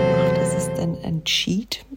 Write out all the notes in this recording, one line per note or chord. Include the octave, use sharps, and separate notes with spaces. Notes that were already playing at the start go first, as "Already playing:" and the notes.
Already playing: E2 C3 F#3 A3 C5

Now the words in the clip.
macht, ist es denn ein Cheat?